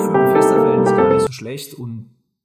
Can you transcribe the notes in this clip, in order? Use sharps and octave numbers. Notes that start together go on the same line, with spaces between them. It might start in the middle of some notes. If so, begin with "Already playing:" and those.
Already playing: G3 A#3 D#4 A4
C3 G4
D#4 A4
A#3 A4
G3
G4
F2 A4
A4